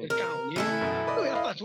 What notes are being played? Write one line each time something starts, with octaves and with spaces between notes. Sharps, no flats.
A#4
C#3 E3 A3 E4 A4 C#7
F#2 B2
B4 D5 D#5
B4 D#5 F5